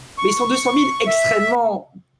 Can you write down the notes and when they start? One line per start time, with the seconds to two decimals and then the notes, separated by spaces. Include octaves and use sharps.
0.18 C#6
1.07 E5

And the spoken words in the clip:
mais ils sont 200 000 extrêmement